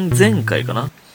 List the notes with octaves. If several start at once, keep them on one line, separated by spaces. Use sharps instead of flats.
B2
A2
B2